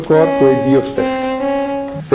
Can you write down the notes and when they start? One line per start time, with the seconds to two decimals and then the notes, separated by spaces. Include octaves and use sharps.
0.14 C#4
0.98 C4
1.39 C#4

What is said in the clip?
corpo è Dio stesso, è